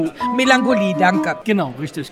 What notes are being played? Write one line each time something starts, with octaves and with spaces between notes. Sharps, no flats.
B3 B5
B3 D6
C4
D#5
D4
D#4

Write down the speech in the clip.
Melancho Melancholie, danke. Genau, richtig.